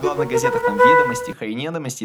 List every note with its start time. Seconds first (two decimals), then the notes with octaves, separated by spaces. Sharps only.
0.03 F#4
0.17 A#4
0.32 A#4
0.43 B4
0.52 A#4
0.63 B4
0.78 B4